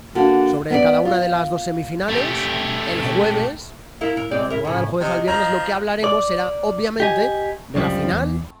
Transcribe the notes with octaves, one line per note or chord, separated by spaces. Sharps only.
D3 A#3 F#4
B3 A#4 D5
F4
A3 G4
E4 F4 A#4
A#4
G#3 C4 D5
E4 A#4
A2 C#3
C3 D#5
F3 A#5
D5
G4 D#5 G#5
C#2 F#2 F3 G3 C4
E2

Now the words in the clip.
sobre cada una de las dos semifinales. El jueves, la madrugada del jueves al viernes, lo que hablaremos será obviamente de la final